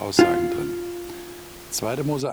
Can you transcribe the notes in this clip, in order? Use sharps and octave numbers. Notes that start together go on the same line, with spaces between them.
F4